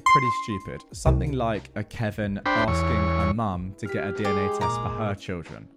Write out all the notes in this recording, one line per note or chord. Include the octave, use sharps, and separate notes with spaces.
C6
C2
D4 C5 G5 B5
E2 C#5
G4 F6 B6
G#3 G4 G#4 C7
A#2 A#5 D6